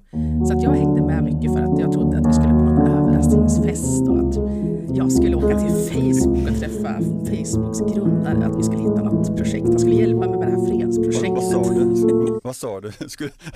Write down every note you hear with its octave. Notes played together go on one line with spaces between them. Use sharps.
D#2
F#3
D3
D#2
D#2
F#3
D3
D#2
D#2
F#3
D3
D#2
G#3
E3
C3
C#2
G#3
E3
C3
C#2
G#3
E3
C3
C#2
A2
G#3
E3
A2
A2
G#3
E3
A2
A2
G#3
E3
A2
A#2
A3
F#3
A#2
A#2
A3
F#3
A#2
A#2
A3